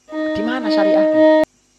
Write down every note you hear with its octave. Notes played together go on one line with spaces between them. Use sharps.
D#4
D#4
D#4